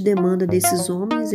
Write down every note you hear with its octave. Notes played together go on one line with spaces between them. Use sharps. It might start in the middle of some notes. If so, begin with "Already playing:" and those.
F#3 F4
G#2
F4
F#3
D#4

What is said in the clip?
demanda desses homens